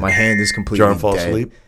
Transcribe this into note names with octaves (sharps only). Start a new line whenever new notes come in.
A6 A#6 C7